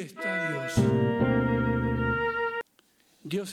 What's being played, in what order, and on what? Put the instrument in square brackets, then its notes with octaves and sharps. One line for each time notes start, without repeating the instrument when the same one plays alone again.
[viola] E4 B4
[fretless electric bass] A2 C3 G3 [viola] A#3 A#4
[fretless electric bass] D2 B2 C4
[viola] A#4